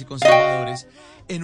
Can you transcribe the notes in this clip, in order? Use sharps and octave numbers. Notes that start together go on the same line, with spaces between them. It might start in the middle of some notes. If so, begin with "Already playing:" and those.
F#4 D#5 F5 G5